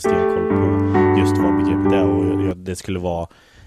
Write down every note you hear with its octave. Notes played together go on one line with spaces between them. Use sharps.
A3 G4
G2
G2 F#4
G2
G2 G4